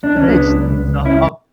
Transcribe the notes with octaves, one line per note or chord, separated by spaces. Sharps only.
C#2 D4
C#2 C#4
B3 D4
C#2
F#3
C#2
C#2
C#4 E4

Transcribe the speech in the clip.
Makes things up.